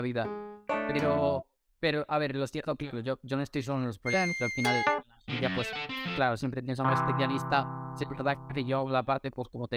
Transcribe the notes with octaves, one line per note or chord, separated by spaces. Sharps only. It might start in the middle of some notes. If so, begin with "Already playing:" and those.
G#3
A3 D4 C#5 D#5 A5
F2 C#4 E4
C7
G#4
D4
D3 F3
F#2
A3
A4 F#5
C4
F3 A4
C3 E3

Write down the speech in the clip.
vida. Pero, pero a ver, lo cierto, claro, yo, yo no estoy solo en los proyectos. Al final, ya pues, claro, siempre tienes a un especialista. Sí, es verdad que yo la parte, pues como te